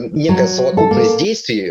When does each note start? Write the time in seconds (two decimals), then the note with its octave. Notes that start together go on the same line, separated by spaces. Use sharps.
0.29 F#3
0.77 A4
0.91 A#3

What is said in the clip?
некая совокупность действий,